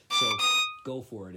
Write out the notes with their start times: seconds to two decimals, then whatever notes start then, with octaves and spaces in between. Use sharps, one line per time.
0.11 D6
0.40 D#6